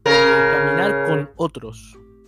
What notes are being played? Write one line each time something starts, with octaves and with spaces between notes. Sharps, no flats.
C#3 A#4